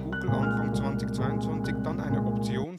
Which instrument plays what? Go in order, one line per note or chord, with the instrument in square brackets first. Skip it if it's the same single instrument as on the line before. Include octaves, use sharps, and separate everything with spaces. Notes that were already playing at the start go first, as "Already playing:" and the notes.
Already playing: [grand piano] C2
F#6
A#2 G#3
F6
C2
A#2 G#3
C2 F#6
A#2 G#3